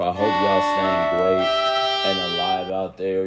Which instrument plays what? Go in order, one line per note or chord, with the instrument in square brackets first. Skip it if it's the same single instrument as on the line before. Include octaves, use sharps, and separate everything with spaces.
[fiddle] D4 F#4
[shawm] E5
[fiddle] G4 G5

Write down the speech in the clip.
I hope y'all staying great and alive out there.